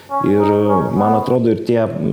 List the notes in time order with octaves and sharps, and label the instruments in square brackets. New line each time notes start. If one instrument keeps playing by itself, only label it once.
[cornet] C#4
D#4
C#4
B3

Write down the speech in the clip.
Ir man atrodo ir tie